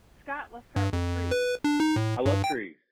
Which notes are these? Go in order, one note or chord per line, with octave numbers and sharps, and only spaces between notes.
G2
F2
B4
D4
D#4
A2
G2
G5